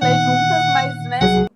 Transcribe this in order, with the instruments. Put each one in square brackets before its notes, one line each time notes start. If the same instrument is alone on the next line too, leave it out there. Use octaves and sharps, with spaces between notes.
[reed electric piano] A#2 D#3 [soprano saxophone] F#5
[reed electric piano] C2 F#3 G#4 [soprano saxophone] F#5